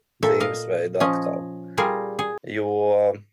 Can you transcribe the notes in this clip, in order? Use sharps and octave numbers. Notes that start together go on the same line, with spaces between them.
A#2 A4 E5
D#5 F5
F3 C#4 D#5
G3 F4 G#4 A#4
G#4